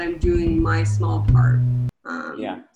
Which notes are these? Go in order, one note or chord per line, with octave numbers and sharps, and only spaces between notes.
F#2
F#2
F#2
G#2
B2